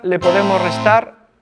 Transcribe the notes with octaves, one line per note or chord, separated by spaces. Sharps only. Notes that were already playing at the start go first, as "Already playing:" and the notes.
A2 C4 E4 A4 C5 A#5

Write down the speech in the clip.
le podemos restar